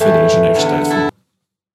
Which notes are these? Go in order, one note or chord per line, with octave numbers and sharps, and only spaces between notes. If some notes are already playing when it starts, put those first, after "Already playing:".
Already playing: A2 E3 A3 G4 B4
E2 D3 B3
E4 A4